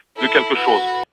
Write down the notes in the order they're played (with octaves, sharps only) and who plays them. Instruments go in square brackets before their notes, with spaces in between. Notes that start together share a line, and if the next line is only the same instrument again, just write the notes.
[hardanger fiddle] E4 [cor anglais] A4
[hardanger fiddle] F#4 [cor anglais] B4